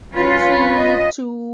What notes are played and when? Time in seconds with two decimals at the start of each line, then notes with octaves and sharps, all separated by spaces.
0.15 C#4 F4 B4 C#5
0.75 D#5